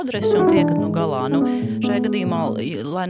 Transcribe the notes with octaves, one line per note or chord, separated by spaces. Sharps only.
G#2
A4
G#4
G#3 F#4
E4
E3 D4
G#2
G#3
G#3
C#4
G#3 B3
A2
G#3 B3
G#3
A2
G#3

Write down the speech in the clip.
adresi un tiekat nu galā. Nu, šajā gadījumā, lai